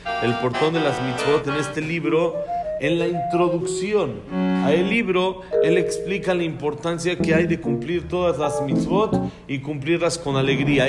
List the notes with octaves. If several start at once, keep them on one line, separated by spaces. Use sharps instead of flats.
F#2 A#3 G4 F5
F3 F#3 G#3 C4 E4 G4
F#3 G3 A3 B3 F#4 G4
A3 A#3 D4 F4 B4 D#5
G3 C#4 D4
E4
B4
D5
F5
D#5
C5
A#4
F5
C5
F#4
F#3 C#4
G#4 A#4 D#5
E2 E3 F#3 G#3
C#3 A#3 F4
D#2
A4 D5 G#5
E3 F3 A3 C4 D#4
D2 B2 F#3 C#4 G5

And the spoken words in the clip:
el portón de las mitzvot, en este libro, en la introducción a el libro, él explica la importancia que hay de cumplir todas las mitzvot y cumplirlas con alegría.